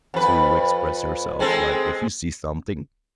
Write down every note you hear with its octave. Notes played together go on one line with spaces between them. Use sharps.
F2 B4
G#3 C4 A4